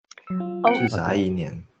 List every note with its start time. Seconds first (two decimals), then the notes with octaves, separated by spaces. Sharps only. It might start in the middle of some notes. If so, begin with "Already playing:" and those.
0.27 F#3 E6
0.40 F4
0.67 C4 F#5 G5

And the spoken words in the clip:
哦，自杀一年？